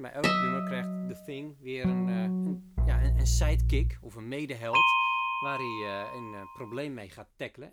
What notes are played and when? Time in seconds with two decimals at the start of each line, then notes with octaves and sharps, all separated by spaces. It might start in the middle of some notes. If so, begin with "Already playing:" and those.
0.24 F#3 D#5 E5
1.85 F#3
2.78 A#1
4.73 A#5 C6 D#7 G7